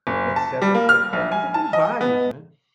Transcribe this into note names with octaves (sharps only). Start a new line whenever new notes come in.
F#1
A5
G3
A#3
F6
A#1
G#5
A5
D#5
B3